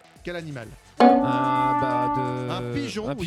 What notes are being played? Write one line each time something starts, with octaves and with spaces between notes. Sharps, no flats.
B3 C#4 D4